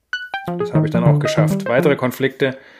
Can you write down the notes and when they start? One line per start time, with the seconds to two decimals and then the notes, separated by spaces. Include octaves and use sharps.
0.13 F#6
0.34 G5
0.48 F3
0.60 G#4
0.75 D#3
0.95 F3
1.06 D3
1.25 D#5
1.38 D#3
1.50 G3
1.66 C5
1.78 F3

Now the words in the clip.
Das habe ich dann auch geschafft. Weitere Konflikte